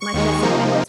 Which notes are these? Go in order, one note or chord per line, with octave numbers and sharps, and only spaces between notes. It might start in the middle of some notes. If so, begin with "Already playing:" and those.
Already playing: C#6
D#2 D#3 G#3
C3 F3 A#3 D#4